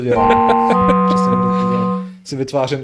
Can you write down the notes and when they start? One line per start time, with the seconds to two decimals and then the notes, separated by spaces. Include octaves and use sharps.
0.15 A#3 A#4 G5 A5 C6
0.71 F#3 B4 C6 D#6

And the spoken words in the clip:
dělám. přesně proto to dělám. Si vytvářím